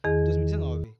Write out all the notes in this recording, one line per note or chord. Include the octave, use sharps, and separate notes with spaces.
E2 D#3 G#4